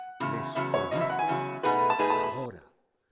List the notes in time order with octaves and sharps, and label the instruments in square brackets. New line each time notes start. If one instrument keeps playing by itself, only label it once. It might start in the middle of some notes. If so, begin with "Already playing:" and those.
Already playing: [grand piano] F#5
[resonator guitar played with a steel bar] E2 C#3 F#3
[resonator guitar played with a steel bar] E2 C#3 F#3 [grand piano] E5
[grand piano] C#5
[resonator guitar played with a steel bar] E2 C#3 F#3 [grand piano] D#5
[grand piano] E5
F#5
G#5
[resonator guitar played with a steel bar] E2 C#3 F#3
[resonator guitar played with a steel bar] B2 A3 D#4 G#4 B4 [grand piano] F#5
[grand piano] A5
[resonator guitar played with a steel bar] B2 A3 D#4 G#4 B4 [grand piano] G#5
[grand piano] A5
B5